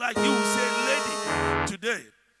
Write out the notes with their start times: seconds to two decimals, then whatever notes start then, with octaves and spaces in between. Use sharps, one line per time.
0.16 G#3 A3 A#4 D#5
1.25 E2 D3